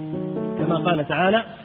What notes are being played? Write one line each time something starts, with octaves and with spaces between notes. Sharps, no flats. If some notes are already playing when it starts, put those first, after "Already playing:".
Already playing: D#3
F#3
A3
D#3